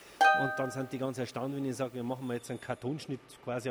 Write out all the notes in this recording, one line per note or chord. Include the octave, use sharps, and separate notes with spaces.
D#5 G5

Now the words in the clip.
Und dann sind die ganz erstaunt, wenn ich sage, wir machen jetzt einen Kartonschnitt quasi